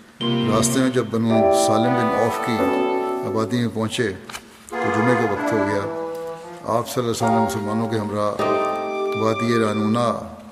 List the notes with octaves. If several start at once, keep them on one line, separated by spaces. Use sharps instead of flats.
C3 G3 A#3 F4 C6 G7
E4 G4 D5
B3
A4
B3 C#4 F#4
A#3 B3 F4 G#4
D4 E4
E3
F3
G4 C#5 F5 A#5 F6
A3 C4 D#4 G4 D6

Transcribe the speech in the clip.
راستے میں جب بنو سالم بن عوف کی آبادی میں پہنچے، تو جمعے کا وقت ہو گیا۔ آپ صلی اللہ علیہ وسلم نے مسلمانوں کے ہمراہ وادی رانونا